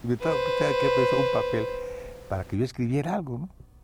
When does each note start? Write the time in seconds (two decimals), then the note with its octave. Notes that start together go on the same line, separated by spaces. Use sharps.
0.22 B4 C5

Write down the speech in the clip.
Y me trajo. Un papel para que yo escribiera algo, ¿no?